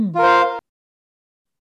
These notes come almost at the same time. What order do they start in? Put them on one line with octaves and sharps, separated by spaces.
F4 A#4 C5 F5